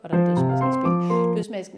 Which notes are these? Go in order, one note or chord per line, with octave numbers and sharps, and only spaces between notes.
F3 C5
C3
F5
C4 C6
C6
F3 D6
A#3 C6